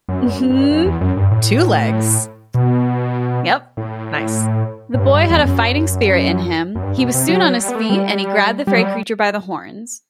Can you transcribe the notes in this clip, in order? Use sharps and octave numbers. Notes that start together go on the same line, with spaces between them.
F#2
G2
F#2
G2
F#2
E2
F#2
G2
A2
B2
A2
A2
G2
G2
E2
F#2
F#2
G2
B2
C3
F#3
F#3
G3
B3
A3
G3
G3
F#3
G3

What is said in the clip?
hmm Two legs. Yep. Nice. The boy had a fighting spirit in him. He was soon on his feet and he grabbed the fairy creature by the horns.